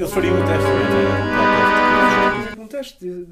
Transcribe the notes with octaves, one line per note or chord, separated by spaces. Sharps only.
G2 G3 G#3 C#4
G#3
G3 B3 D#4 G4 B4